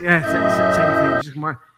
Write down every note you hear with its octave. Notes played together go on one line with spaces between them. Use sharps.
F#2 A2 D#5 E5 G6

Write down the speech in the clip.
Yeah, same thing. Just march.